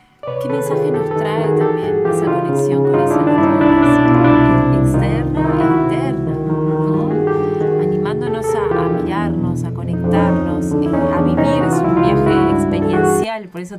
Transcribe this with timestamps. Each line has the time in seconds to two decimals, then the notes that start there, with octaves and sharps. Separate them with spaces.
0.23 D5
0.27 C3 B4 C#5
0.49 D#3 A4 B4
0.66 G#4
0.72 D#3 F4 G4
0.94 F#2 G4 A4
1.11 A4 B4
1.16 D#3
1.38 D#3
1.44 F#4 G#4
1.56 A#4
1.61 E3 G4 A4
1.83 G2 F#4 G#4
2.05 E3 F4 G4
2.22 E4
2.27 C#3 D#4 F4
2.49 C#3
2.72 C#3
2.85 F#4
2.94 G2 D#4 F4
3.10 D4 E4
3.17 D#3
3.27 D4
3.38 G2 E4
3.44 C#4 D#4
3.60 C2 D4 E4
3.77 C#4
3.82 B2 D4
4.05 B2 E4
4.15 F4
4.24 C2 D4 E4
4.49 C3
4.72 C2
4.94 D#3 D#4 F4
5.16 G2
5.37 D#3 D#4
5.44 E4
5.52 F4
5.60 C#2 E4 F#4
5.82 C3
6.05 C#2
6.27 D#3
6.50 D#3
6.72 D#3
6.94 G2 F4 G4
7.10 F#4 G#4
7.16 G2
7.27 G4 A4
7.38 G2
7.61 D#3 F#4 G#4
7.83 F2
8.04 C3
8.27 D#2 G4 A4
8.44 A4
8.49 D#2 G#4 A#4
8.71 E3 F4 G4
8.89 D#4
8.93 E2 D4 E4
9.16 E2
9.38 B2
9.60 F2
9.83 F2
9.93 D#4
10.04 F2 D4
10.16 C#4 D#4
10.27 D2
10.49 D3
10.72 D3
10.86 E4
10.93 E2 C#4 D#4
11.16 E2 D4
11.37 C3 C#4 D#4
11.60 E3 F#4
11.73 F4
11.83 C#2 E4
11.97 D#4 F4
12.04 C#2
12.26 G2 E4 F#4
12.49 G2
12.71 G2
12.82 A4
12.93 E3 F#4 G#4